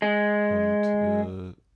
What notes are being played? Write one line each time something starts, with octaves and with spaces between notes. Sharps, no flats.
G#3